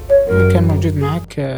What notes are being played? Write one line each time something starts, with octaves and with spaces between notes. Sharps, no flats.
C#5
F#2 A#4
G#4